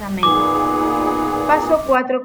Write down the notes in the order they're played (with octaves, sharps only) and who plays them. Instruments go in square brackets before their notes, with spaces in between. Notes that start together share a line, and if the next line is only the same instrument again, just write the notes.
[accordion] A#2 B3 G#4 [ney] D#4 [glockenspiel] D6